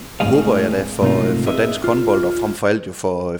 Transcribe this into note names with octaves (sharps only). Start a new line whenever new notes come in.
A2 G#3 C4 G#4 D#5 F5
G#2 C3 A3 D#4 F4
G#4 B4 D#5 E5
F4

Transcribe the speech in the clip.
håber jeg da for, øh, for dansk håndbold, og frem for alt jo for, øh,